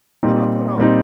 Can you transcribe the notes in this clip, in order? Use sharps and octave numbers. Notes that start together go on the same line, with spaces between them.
A#2 G3 C4 D#4
A#2 G3 C4 D#4